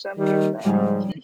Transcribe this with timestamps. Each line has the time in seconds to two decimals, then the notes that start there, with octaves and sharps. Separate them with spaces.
0.18 D#3 G3
0.65 G#2 C#3 F3 G3